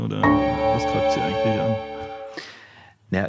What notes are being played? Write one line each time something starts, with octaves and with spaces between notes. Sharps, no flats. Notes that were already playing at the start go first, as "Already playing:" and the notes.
D2 A4 C#5 G5 C#6 A#6